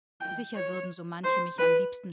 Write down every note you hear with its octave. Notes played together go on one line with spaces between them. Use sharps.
G5
C#5
C5
B4